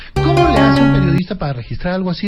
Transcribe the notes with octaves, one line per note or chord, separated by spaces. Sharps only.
C#2 G4
F4
C#2
C#4
C#3 C#4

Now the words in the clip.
¿cómo le hace un periodista para registrar algo así?